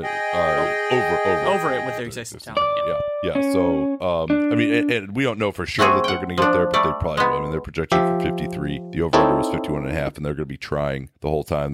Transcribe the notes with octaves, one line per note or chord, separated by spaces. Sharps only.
G#4 D#5 G5
D5
C#4
D4
A3 C4 F#4 G#4
F#5 G5
F3 D4
G3 A3 D5
G#3 B3
F3 G4 E5
C4 D#4 E4 A4 C#5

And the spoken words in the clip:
uh, oh. over over over it with their existing, existing talent, talent. Yeah. yeah. yeah so um i mean and, and, we don't know for sure that they're going to get there but they probably will i mean they're projected for 53 the over under was 51 and a half and they're going to be trying the whole time